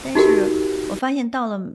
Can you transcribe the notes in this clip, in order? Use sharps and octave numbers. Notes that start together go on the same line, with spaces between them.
D#4 F#4 G4 A#4